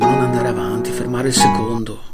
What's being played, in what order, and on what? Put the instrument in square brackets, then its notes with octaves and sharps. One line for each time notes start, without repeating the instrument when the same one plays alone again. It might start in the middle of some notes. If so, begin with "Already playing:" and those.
[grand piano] B1 B2 [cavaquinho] G#4 D#5 A#5 D#6
[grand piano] G2 [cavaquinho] A#4 C#5 G#5 B5